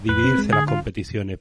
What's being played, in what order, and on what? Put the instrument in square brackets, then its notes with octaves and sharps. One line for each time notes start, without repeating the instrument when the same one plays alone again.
[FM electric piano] F2 [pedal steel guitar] B4
[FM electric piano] C4
G#3
[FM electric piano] D3 [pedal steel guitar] G#4
[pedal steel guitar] F4